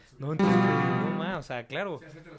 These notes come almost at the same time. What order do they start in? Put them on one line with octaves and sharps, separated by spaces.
G3 F3 B2